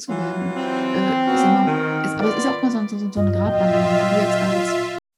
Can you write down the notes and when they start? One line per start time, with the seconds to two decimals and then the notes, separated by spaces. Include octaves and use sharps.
0.09 E3 F#3 F4
0.56 C4
1.27 B3 C#4 F#4
1.67 D#3
2.22 B3 F4 D5
3.17 G2 F4 D#5
3.46 A#2 F#3 F4 E5 G5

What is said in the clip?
zu werden. Und äh, ich sag mal, es, aber es ist ja auch mal so, so, so eine Gratwanderung. Wenn du jetzt als